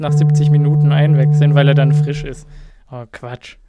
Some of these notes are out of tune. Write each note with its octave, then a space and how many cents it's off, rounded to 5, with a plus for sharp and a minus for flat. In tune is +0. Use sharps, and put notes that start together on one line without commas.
D3 +20